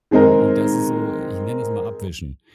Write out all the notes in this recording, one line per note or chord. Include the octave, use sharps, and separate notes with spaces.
D#3 G#3 C4 D#4 A#4